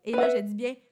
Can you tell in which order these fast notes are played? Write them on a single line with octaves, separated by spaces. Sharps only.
B4 F#5 E5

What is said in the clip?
Et là, je dis bien